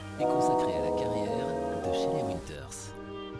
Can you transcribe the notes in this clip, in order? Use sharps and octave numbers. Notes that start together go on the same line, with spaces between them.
E3 B3 D#4 F#4
G#2 E3 B3 D#4
C#3 E3 A#3
F#2 D#3 A#3 C#4 F#4